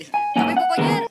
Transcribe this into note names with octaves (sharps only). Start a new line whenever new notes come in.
G#5
G#2 F#3 A#3 C#4 G#5
F#5
D#2 C#3 G#3 B3 A#4